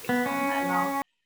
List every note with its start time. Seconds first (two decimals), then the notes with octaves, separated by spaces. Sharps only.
0.09 B3
0.26 C#4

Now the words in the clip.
Liksom, eller